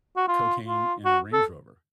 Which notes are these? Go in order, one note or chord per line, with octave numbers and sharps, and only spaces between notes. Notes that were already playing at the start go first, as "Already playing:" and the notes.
F#4
F4
F4
F#4
A4